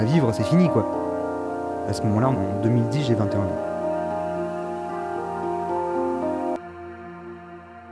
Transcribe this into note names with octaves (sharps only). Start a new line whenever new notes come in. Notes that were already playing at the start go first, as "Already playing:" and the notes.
Already playing: C4 D#4
G#4
D5
D#4
D3
A#4
F5
G4
A#3
D4
G4
G4
D5
D#4
G#4
D#4
G#4
F4
G#4
G4
A#4
F4
F3
C4
D#4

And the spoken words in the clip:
à vivre, c'est fini, quoi. À ce moment-là, en 2010, j'ai 21 ans.